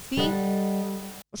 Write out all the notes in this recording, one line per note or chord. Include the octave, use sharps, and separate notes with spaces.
G3 A4 D#5 F#5